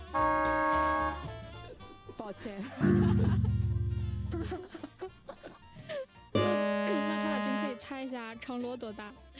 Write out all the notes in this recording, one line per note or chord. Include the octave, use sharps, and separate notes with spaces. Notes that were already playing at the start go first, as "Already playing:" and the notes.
C#4 D#4 C#5 G#5
D2 G2 A#2
G#3 D5